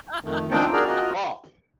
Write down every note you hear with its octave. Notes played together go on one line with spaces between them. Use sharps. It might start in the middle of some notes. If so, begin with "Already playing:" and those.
F2 D#3 A3
C4 D4 D#4 F4 C5 G5
F#4 G#4 A#4 D5 A#5
F4 F#4 D#5